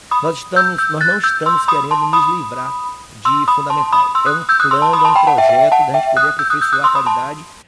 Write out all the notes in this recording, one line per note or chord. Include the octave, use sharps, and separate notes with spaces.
B5 D#6
E6 G6
E6 G6
F#6 A6
E6 G6
C6 E6
B5 D#6
A5 C6
B5 D#6
C6 E6
B5 D#6
A5 C6
B5 D#6
C6 E6
D#6 F#6
E6 G6
D#6 F#6
C6 E6
A5 C6
B5 D#6
A5 C6
G5 B5
F#5 A5
E5 G5
E5 G5
F#5 A5
E5 G5
D#6 F#6
E6 G6
D#6 F#6
E6 G6
D#6 F#6
C6 E6
B5 D#6
A5 C6